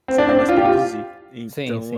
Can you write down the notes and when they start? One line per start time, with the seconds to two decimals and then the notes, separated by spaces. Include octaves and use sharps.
0.08 C4
0.18 D4
0.29 C4
0.39 D4
0.49 F4
0.57 G4
0.65 F4